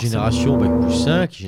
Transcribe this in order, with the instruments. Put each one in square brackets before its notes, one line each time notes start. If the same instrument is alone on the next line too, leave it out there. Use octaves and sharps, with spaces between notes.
[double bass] E2 A#2